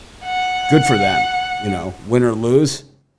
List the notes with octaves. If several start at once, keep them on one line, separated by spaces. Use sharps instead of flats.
F#5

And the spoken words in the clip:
good for them. You know, win or lose,